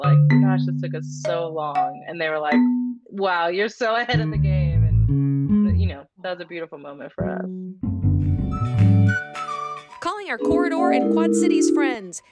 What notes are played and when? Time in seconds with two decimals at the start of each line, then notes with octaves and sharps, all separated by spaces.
0.04 D3
0.30 B3
1.25 D#5
1.75 F#5
2.52 B3
4.14 D#3
4.34 D2
4.73 A1
4.89 A1
5.09 C#3
5.49 G#3
5.69 F2
7.20 F#3
7.83 F#2 A3 C4
8.02 F1 F#2 D3 B3
8.38 F#1 C#2 F#3 C4
8.61 B2
8.77 G#2 F3 G3 C#4
10.38 B3 C#4 D4 G#4 B4
10.62 C#4
10.77 A#3 C#4 G4 A4 D5 F#5
11.00 G#3 D#4 E4 A4 A#4
11.37 D4 E4 F#4 A4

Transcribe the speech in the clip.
like gosh this took us so long and they were like wow, you're so ahead of the game. And, you know, that was a beautiful moment for us. Calling our corridor and Quad Cities friends.